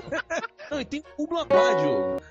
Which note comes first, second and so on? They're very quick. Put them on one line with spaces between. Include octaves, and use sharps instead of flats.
C#4 F#4 B4